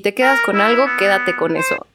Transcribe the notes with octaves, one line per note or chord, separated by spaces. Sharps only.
A#4
E4
B3
C5